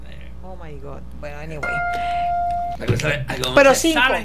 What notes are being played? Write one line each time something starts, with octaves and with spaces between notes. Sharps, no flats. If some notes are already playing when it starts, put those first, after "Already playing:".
F5